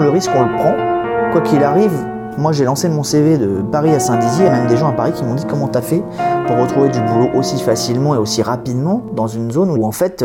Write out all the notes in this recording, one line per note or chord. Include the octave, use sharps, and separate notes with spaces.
A#2 F#4 F#5
F4 F5
A3
A4 A5
A#2 F4 F5
A#3 A#4
A3
A3 A4
A#2 F#4 F#5
A3
A#2
A3
A#2
F3 A3
A#2 F#4 F#5
F4 F5
F3 A3
D#4 D#5
A2 D#4 D#5
F3 A#3
A2
F3 A#3
C#3 F4 F5
D#4 D#5
F#3 A#3
D#4 D#5
C#3 F4 F5
F#3 A#3
A#2
A3
A#2
A3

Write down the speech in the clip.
le risque, on le prend. Quoi qu'il arrive, moi, j'ai lancé mon CV de Paris à Saint-Dizier, il y a même des gens à Paris qui m'ont dit, comment t'as fait pour retrouver du boulot aussi facilement et aussi rapidement dans une zone où, en fait,